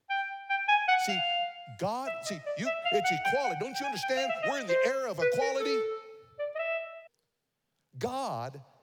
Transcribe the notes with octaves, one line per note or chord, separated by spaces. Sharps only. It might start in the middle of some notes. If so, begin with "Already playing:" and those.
G5
G5
G#5
F#5
F5
E5
D#5
D5
E5
F5
F#5
G5
F#5
G5
G#5
G5
F5
E5
D#5
C5
B4
A#4
A4
D5
D#5
E5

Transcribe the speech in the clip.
See, God, see, you it's equality. Don't you understand? We're in the era of equality. God